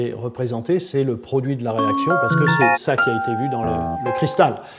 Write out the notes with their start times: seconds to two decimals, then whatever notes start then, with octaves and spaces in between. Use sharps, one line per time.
1.79 C#4 C#6
2.10 C#5 F5 F6
2.30 C#3 E3 F#6
2.47 A#5 A6
2.61 C5 F5 G#5 A#6 D#7
2.98 G5 F6
3.63 E2
4.06 C5 G#5